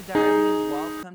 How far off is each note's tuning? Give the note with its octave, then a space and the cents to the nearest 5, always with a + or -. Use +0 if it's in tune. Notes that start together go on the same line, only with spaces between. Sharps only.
D#4 +0 G#4 +0